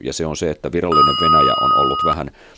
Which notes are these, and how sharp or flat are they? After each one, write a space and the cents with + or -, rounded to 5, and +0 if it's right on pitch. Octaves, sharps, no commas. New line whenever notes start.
D#6 +10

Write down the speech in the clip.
Ja se on se, että virallinen Venäjä on ollut vähän